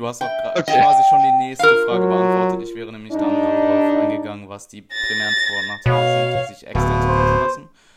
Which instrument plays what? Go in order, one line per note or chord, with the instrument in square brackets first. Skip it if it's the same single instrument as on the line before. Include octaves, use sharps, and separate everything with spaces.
[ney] E5 [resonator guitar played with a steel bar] G5
[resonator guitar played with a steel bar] D#5 [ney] G5
[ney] F4 [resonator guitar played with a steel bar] A#4 F5
[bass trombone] F#3
[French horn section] G2 D4 D#4
[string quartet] A6 A#6
[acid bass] B2 [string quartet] C#5 F5
[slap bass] D1 [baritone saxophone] B2
[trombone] C5